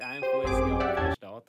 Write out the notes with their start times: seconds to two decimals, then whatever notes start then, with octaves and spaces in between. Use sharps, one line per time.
0.01 D#7
0.22 G4 C5
0.44 G#1 F#2 C4 G4 G#4 D6
0.80 F#4 G4 D5 E5 F#5
0.97 E2 C#4 G4 A5 G#6